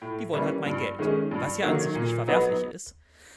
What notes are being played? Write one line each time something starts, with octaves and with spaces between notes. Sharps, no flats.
A2
E3 G3 A#3 C#4
G2
D#3 G#3 C#4
G2
D#3 F#3 A#3
A#2
F#3 B3 D#4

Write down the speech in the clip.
die wollen halt mein Geld. Was ja an sich nicht verwerflich ist.